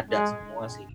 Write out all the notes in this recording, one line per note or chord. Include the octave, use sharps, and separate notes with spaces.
G#3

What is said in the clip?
ada semua sih